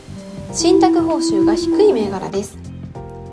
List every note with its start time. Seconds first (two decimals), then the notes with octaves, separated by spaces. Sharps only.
0.15 G3
0.30 G3
0.60 E4
0.74 E4
1.33 E4
1.47 F4
1.62 E4
1.77 D4
1.91 A#3
2.06 G3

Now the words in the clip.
信託報酬が低い銘柄です。